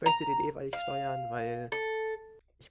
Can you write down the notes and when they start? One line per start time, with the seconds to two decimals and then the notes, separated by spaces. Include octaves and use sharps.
0.06 A#5
0.73 F5
1.72 A4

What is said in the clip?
möchte den Eva nicht steuern, weil ich